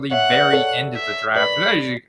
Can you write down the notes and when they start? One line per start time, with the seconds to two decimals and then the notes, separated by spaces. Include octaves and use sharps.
0.11 C#5 E5 F#5
0.32 B4 D5
0.53 A4 C#5
0.95 E5
1.36 B4 D5 B5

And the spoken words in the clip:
the very end of the draft. It was actually